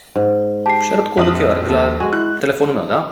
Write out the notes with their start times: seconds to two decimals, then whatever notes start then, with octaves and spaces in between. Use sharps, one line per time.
0.16 G#2
0.66 G4 A5 C7
1.17 A#1 F2 D#6 F#7
1.70 D#2 A4
2.00 G#3 F#4 G#5
2.13 E4 F#6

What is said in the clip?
și arăt codul QR de la telefonul meu, da?